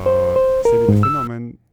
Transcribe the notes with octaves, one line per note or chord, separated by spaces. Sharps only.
C5
C5
A#4
G#2
E6